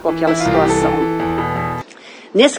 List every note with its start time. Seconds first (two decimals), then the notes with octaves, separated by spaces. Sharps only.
0.09 E3
0.27 E3 E4
0.40 C2 F4
0.54 G4
0.64 E3 A4
0.82 E3
1.00 E3
1.20 E2
1.38 B2
1.56 E2